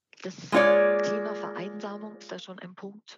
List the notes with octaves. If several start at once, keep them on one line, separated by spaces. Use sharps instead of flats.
G#3 A#3 F4 C#5 D5